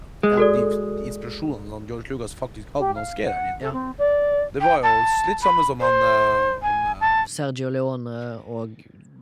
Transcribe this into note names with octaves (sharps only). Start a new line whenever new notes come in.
G#3
F#4 A4 D5
G4
F5
F#5
A4
C4
D5
G5
A5
B5
C5
G#5
A5